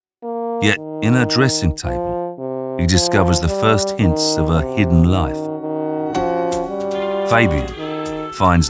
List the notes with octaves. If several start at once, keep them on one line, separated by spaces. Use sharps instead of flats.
A#3
D#3
F3
C3
F3
G3
D#3
C3
D#3
D#3
F3
G3
D#3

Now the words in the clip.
Yet, in her dressing table, he discovers the first hints of her hidden life. Fabian finds